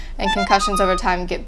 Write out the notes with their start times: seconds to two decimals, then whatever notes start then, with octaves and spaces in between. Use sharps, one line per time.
0.25 A5
0.37 F5
0.48 C6
0.60 D#6
0.72 D#6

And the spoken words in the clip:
and concussions over time get